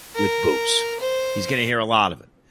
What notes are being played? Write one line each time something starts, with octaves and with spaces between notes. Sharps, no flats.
A#4
C5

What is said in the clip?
with boos. He's going to hear a lot of it.